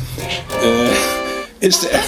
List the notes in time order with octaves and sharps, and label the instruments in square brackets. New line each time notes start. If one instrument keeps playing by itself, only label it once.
[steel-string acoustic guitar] C3 F3 F#3
[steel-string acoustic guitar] F2 G#2 F3 [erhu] D5
[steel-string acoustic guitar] C4 E4 G4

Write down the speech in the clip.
äh, ist,